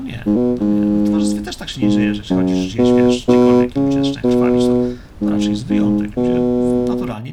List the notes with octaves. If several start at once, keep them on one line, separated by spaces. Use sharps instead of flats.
G#2
B2
G#2
G#2
F#2
B2
B2
C#3
B2
G#2
G#2
B2